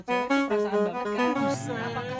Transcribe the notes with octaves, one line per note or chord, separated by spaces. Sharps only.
B3
C#4
G#3
G#3
B3
G#3
B3
C#4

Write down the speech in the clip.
cewek tuh perasaan banget kan apakah